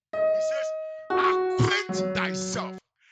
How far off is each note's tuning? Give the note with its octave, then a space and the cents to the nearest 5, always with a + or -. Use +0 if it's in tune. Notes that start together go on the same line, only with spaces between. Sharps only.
D#5 +20
F#4 +0
F#3 +15